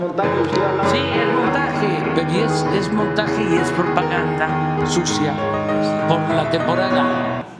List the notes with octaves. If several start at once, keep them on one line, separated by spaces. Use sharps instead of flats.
F#2 C#3 E3 B4
A#4
F#2 C#3 E3 A#4
A#4
F#2 C#3 E3
F#2 C#3 E3
G#4
A#4
B4
E2 D#3 C#5
E2 D#3
E2 D#3
E2 D#3 B4
G#4
E2 C#3 E3
E2 C#3 E3
E2 C#3 E3 G#4
G#4
E2 C#3 E3 F#4
E2 D#3 G#4
A#4
E2 D#3 G#4
E2 D#3
E2 D#3 G#4
G#2 D#3
G#2 D#3 C#5
D#5
G#2 D#3 D#5
G#2 D#3
E2 B2 E5
E5
E2 B2 D#5
C#5
D#5
E2 B2 C#5
B2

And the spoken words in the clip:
montaje? Y usted hablaba... Sí, es montaje, pero es, es montaje y es propaganda sucia por la temporada.